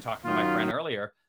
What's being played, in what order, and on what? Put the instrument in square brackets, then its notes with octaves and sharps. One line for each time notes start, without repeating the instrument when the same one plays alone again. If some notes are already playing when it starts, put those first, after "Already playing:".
[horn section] F#2 D#3 F#3 F4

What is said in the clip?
talking to my friend earlier